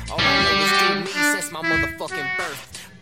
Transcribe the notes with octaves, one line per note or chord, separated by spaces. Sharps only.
G3 C#4
F#4
D4
E4
F#4